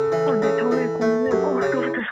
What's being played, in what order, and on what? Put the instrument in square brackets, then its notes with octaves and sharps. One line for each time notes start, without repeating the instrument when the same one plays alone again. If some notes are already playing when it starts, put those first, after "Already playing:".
Already playing: [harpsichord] C#3 [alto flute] A4
[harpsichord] E3
C#3
E3
A3
[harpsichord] F#2 [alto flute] G4
[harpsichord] C#3
[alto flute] E4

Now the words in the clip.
어, 네, 저의 고민은, 어, 너무 떨려.